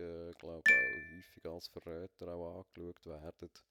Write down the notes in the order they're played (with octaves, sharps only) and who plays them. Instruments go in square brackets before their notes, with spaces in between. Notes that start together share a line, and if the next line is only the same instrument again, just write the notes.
[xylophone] A6 D7